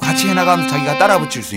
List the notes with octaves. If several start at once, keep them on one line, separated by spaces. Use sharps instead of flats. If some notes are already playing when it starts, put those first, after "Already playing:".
C4